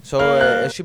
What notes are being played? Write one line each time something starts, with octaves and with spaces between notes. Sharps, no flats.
A#3 F6
F#6